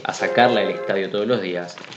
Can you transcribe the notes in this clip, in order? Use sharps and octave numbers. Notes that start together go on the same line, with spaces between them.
F4 G#4 C5 E6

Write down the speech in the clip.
A sacarla del estadio todos los días.